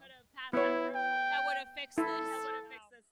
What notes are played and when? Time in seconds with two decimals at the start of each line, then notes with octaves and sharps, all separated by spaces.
0.53 B3 E4 C#5
0.95 G5
1.98 E4 A4